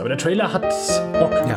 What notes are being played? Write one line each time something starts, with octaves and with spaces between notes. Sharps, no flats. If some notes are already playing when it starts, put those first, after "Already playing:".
Already playing: F3
D4
A3
G4 D#5
F3 D#5
A3 D#5
D#5
D#3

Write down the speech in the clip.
Aber der Trailer hat Bock Ja.